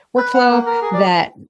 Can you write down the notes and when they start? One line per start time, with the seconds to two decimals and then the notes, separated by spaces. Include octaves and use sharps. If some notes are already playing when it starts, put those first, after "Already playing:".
0.17 B4
0.34 F#5
0.51 A#3
0.66 A#4
0.82 G#4
0.94 D5